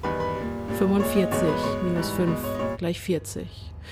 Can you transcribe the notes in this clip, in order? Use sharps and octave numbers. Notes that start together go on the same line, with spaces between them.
E2 D#3 G3 B4
B4
G3
A#2
A#2 G3
A#2 G#3 C#5
D#5
E2 B2 G#3 C#5
B4
B2 G#3 C#5
G#2 E3 G3
B2 G#3
C#5
D#5
A#2 G3 C#5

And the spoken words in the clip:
45 minus 5 gleich 40,